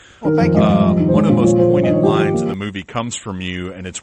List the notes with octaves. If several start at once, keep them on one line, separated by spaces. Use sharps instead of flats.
D#3 A#4
F2
G#2 D#5
G3
F2
D#3
C5
G#3 C#5
A#2
F3 C#5
F3 C5
G2 C#5
D#5
D#3 C#5
F3 G4
F3
A#3